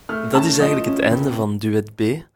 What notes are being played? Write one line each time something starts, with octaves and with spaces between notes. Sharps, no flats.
A3 F6
C#4 A5
F3 D#5
C#4
F1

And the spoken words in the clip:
dat is eigenlijk het einde van Duet B.